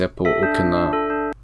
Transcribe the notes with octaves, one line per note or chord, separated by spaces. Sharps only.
A4 E5
D4
F4
D4
A4
D4